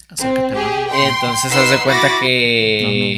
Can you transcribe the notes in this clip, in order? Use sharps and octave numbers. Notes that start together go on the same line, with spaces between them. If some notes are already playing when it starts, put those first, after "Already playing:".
C4
G4 G#4
G5 C6
D#4 B4 F#5 C6 E6 C7
E4 F#4 B5 D6 A6 A#6